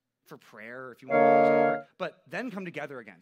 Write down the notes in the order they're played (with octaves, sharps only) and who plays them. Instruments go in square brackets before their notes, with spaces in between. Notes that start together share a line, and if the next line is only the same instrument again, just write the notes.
[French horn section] D3 A#3 D#5 [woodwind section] C#5 F5